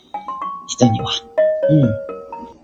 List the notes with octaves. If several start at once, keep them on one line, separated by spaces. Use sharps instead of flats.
G#5
C6
C#6
G5
A#4
D#5
C#5
B4
A#4
A#5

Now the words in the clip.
人には。うん。